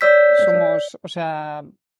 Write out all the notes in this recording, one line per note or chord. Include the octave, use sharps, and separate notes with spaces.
C#5 D5 E6 G6 B6